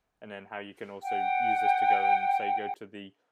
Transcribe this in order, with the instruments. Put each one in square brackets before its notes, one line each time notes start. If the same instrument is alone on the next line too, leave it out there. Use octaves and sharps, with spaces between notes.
[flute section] F#5 G5